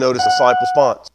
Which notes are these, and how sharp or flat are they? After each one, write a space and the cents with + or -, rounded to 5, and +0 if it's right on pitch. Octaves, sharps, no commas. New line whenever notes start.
F#5 -10